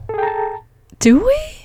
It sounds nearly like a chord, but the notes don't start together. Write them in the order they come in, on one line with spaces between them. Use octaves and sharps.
A4 G#4 G5 A#5 A5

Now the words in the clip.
do we?